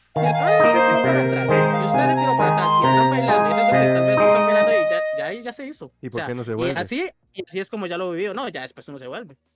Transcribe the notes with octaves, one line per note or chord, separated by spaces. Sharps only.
D#3 F5
G#5
F5
D#5
A#3 D#4
C5
C3 A#4
A#4
D#3 G#3 D#4 C5
F5
C3 G#5
A#5
D#3 G#3 D#4 G#5
C6
C3 A#5
F5
G#3 D#4 G#5
F5
C3 D#5
G#3 D#4